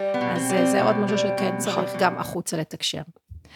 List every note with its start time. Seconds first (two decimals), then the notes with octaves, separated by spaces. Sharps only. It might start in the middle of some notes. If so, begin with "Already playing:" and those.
Already playing: G3
0.14 B3
0.21 B2
0.36 C4
0.49 G3
0.57 C4
0.79 B2
1.08 G3
1.37 B2
1.66 G3
1.94 B2